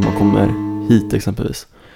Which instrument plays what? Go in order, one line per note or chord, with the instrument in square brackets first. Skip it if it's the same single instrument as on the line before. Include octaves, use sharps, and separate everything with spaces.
[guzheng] G#2 A3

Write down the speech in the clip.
man kommer hit exempelvis.